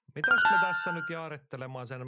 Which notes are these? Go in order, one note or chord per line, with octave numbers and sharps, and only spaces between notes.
G6
F6
F#6
A5